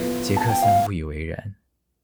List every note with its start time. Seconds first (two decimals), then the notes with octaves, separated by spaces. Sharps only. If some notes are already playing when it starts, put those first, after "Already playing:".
Already playing: A2 F3 B3
0.37 A5
0.49 G5
0.62 F5